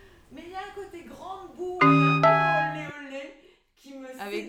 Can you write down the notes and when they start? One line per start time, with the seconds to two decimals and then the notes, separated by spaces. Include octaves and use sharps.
1.81 D#3 C#4 G4 D#6
2.23 E5 G#5 A5